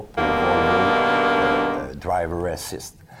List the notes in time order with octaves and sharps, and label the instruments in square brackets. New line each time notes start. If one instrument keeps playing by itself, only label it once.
[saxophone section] G2 B2 D#3 G#3 A#3 D4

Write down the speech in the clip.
pour Volvo euh, euh, Driver Assist.